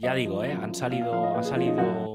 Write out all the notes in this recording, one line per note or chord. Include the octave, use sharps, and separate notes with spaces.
F#2 D#5
F3
F#2
F3
A#2 F5
F5
F3 F5
D#5
A#2 B4
G#4
F3 F4
C#4
D#4
F#2 F#4